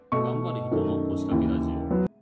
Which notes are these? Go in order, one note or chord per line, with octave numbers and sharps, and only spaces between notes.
B2 A3 C#6
F#2 D#3 A3
D#2 C#3 E3
F#3 B3